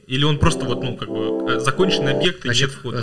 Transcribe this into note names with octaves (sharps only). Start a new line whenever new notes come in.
E2 C3 F#3 C4 G4
G3 C4 E4 A4
F#2 E3 G3 D4 A4